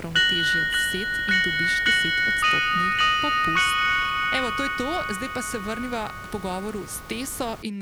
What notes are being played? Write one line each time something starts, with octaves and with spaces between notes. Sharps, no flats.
F#6 A#6 F#7
F#6 A#6 F#7
F#6 A#6 C#7 F#7
F#6 A#6 C#7 F#7
D#6 A#6 D#7 F#7
D#6 A#6 D#7 F#7
C#6 F#6 C#7 F#7